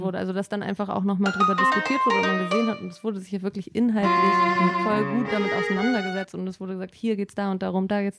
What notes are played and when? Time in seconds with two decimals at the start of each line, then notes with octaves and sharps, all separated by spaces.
1.26 F6
1.40 D#6
1.58 C4
1.72 D#4
1.85 C5
2.10 A#4
2.23 D#4
2.51 D5
4.00 F#3 F4
4.89 C#3
5.27 G#4 A#4
5.79 F#5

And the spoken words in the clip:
wurde. Also dass dann einfach auch nochmal drüber diskutiert wurde und man gesehen hat und es wurde sich ja wirklich inhaltlich ja. voll gut damit auseinandergesetzt und es wurde gesagt, hier geht's da und darum, da geht's